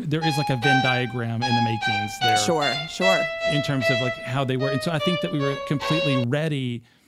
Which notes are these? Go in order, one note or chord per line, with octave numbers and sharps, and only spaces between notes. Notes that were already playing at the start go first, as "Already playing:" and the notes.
G#5
G5
G#5
G5
F#5
F5
E5
E5
E5
D#5
D5
C#5
C#5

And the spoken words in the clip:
there there is like a Venn diagram in the makings there sure sure in terms of like how they were and so I think that we were completely ready